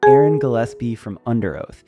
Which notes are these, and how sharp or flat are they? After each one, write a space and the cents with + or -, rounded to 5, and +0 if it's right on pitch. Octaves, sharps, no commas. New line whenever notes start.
G#4 +0 G#5 +20